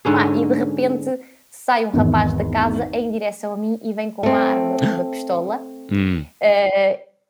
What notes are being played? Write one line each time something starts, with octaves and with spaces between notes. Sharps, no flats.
G#2 D3 C#4 G#4
G#1 E2
A3 C4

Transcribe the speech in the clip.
Pá, e de repente sai um rapaz da casa em direção a mim e vem com uma arma, com uma pistola. Hum. Uh,